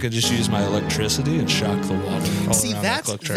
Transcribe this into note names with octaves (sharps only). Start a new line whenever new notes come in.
F#2 D#3 G3 B3 G#4 G#5
A4 A5
D#2 D#3 G#3 B3
F#2 D3 G3 G#4 G#5
G#2 E3 G3 A#3 G#4 G#5